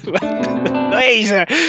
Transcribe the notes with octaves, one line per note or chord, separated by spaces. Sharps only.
A3 D4
B2 B3
C4
B2
C4
D4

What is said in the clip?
no ei se,